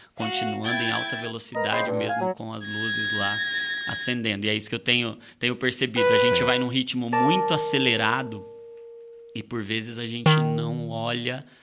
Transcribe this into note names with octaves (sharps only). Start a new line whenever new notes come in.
F#4 F5
E4 G5 G#6 A6
A#4 B4 D#5 A#5
C#3 C4 D#5 G5 B5 C6
G2 A#2
F5 G#5
F#3
G#6 A#6
B4
A#4 D5 A5
D#3